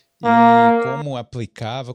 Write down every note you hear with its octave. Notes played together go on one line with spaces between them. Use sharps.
A#3